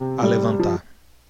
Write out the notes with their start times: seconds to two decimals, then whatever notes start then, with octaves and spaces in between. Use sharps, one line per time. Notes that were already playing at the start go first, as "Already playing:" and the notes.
Already playing: C3 C4
0.23 G3
0.59 F3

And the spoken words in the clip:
a levantar.